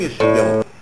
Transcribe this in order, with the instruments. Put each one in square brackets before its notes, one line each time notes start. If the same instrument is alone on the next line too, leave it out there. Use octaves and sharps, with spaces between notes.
[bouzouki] A2